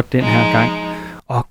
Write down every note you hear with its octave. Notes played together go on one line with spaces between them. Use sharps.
F3 G#3 D#4